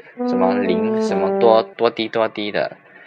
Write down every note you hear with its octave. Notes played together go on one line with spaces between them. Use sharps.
B3
A3
G3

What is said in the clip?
什么零什么多多低多低的。